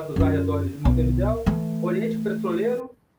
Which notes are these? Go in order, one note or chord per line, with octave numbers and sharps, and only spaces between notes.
F#2 F4
B1
E3 A3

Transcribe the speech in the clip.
dos arredores de Montevideo. Oriente Petroleiro,